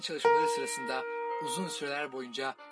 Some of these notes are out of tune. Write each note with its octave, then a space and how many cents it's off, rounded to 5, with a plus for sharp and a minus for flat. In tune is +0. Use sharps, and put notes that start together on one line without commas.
A#4 +10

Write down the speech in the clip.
çalışmaları sırasında uzun süreler boyunca